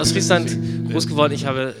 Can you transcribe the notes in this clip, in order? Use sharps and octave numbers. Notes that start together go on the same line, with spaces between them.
A#2 E3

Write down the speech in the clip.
Ostfriesland deswegen, groß geworden. Ich habe